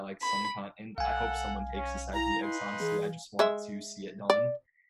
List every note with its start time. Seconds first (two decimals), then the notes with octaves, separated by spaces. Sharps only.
0.22 B5
0.98 B1 A4 F5 F#5 G#5
1.75 C#4
2.13 E4 A#5
2.43 D#4 B4 C6
2.80 E3 G#4
3.39 G#3 E5
4.30 D5